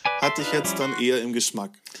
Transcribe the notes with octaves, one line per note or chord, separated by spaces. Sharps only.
B4 D5 G#5
A4 E5 C6
D4 D#4 F4 B4
F3 G3 C#4 E4
F#4 C6